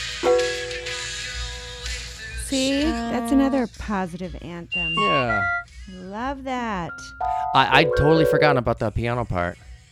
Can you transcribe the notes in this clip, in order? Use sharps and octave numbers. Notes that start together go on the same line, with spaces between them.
F4 G4 B4 F#5
A#3
F7
C#6
F5 B6
B6
C4
F6
F5 F#5 A5 B5 D#6
F#4 A4 B4 C5 D5
C6 C#6 F6 G6
F#4 A4 B4 C#5 D5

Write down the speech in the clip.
Walk your way through the See, that's another positive anthem. Yeah. Love that. I I'd totally forgotten about that piano part.